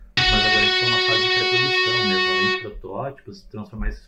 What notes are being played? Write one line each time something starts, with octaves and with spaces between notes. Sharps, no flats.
F#4 F#5